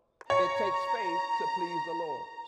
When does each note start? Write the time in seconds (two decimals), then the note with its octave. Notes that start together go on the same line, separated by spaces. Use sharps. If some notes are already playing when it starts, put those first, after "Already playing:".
0.30 C#5 A#5